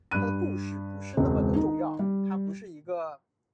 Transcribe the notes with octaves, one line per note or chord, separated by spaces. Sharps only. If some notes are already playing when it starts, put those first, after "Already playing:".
G2 B5 F#6 D#7
E1 C#2 C4
D#3 D#4
G3